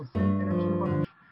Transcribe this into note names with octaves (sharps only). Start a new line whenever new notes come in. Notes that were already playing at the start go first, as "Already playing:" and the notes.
G2 A3
F3
D3